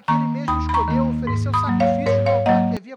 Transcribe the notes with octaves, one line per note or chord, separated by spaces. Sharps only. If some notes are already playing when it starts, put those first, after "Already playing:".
D#3 A#3 A#5 C#6
D#2 B5 D#6
B5
A#5 C#6
D#3 A#3
G#2
B5 D#6
F#3 A#3
C#5 F5
G#2 A#4 C#5
C#5 F5
F#3 A#3 D#5 F#5